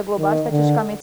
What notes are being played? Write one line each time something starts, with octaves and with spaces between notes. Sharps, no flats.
D#3
D3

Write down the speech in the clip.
global estatisticamente